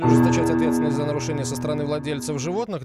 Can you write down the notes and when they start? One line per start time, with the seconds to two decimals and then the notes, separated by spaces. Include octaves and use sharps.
0.02 E2 B2 A5